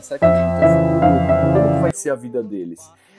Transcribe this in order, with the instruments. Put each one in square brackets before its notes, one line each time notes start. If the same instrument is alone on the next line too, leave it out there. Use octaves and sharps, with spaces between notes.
[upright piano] F2 E5
C#3 E3 E5
F2 F5
E5
C#3 E3
D5